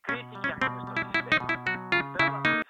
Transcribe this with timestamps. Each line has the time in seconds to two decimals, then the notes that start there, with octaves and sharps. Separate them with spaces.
0.09 B2 C#4
0.35 G3
0.44 C#4
0.61 B2 C4
0.87 G3
0.97 E4
1.14 B2 E4
1.32 D#4
1.40 B2
1.49 E4
1.66 F#3 F#4
1.92 C#3 F4
2.19 C#3 E4
2.45 A#3 D#4